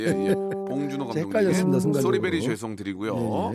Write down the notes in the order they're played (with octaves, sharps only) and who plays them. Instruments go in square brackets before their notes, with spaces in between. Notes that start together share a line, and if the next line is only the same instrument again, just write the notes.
[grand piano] G3
F#3
G#3